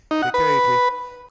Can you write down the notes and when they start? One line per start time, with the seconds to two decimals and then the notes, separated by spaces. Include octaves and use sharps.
0.11 D#4
0.22 F#5
0.34 B4